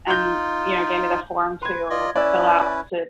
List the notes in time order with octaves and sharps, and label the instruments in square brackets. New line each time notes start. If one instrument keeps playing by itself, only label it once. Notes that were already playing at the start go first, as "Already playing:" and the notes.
[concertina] D#4 F4 [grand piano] F#6 G6
[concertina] B4 [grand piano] C6 G#6
[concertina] F4 D5 D#5
[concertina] C#4 E4 B4 [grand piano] D5 E6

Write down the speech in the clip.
and you know gave me the form to fill out to